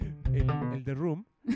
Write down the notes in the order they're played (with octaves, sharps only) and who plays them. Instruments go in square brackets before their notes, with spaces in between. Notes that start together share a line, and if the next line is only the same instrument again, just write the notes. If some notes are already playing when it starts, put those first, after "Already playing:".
[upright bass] D3
C3
C3
D3
B2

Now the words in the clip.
el, el de Room,